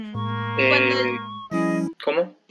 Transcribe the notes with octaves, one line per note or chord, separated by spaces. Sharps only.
A2 G#3 A#3 C#6
F3 G3 C#4 E4 G#4 D#5